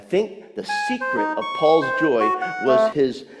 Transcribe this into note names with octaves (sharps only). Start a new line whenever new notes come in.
G#5
C5
D#4
C#6
C5
F#4
F#5
A3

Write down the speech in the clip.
think the secret of Paul's joy was his